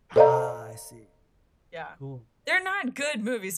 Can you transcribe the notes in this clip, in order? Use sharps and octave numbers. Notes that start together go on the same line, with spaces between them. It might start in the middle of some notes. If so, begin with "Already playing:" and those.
A4 C5 D5 D#5 F5 A#5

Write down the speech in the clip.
ah, I see. Yeah. Cool. They're not good movies.